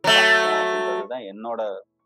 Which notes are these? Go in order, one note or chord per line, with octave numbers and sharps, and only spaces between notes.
F#3 A3